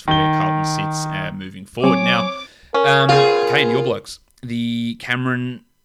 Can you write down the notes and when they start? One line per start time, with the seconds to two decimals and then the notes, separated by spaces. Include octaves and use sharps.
0.08 D#3 G7
1.84 F#3 C4 C#5 G#5 D6
2.74 C#4 A#4
3.09 B3 F4 G#4 A#4